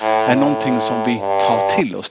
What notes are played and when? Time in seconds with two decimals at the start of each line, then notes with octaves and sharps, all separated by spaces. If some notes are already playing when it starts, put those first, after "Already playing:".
Already playing: A2
0.30 A2
1.19 G2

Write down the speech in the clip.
är någonting som vi tar till oss.